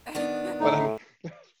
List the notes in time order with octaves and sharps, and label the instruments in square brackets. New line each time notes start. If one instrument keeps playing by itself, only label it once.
[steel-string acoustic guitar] D#3 B3 D4
[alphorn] A2 [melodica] D#4